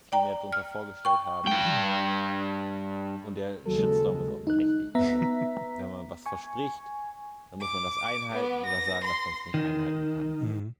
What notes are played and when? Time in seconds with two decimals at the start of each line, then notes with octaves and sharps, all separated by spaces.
0.12 D5 G5 A#5
0.52 F6
1.05 G5 C#6
1.47 G2 G5
3.66 D#2 C#3 F#3 G#3 A4
4.47 D#4 F#6
4.95 B3 E5 A#5 B6
6.26 G#5 C#6
7.59 D6
8.30 B3
8.65 A#6
9.04 C6
9.54 D#3